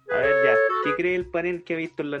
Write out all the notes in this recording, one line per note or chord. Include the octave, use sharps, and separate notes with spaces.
G#4 B4
A4 C#5
F#4 A4
G#4 B4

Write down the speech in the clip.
A ver, ya, ¿qué cree el panel que ha visto en los?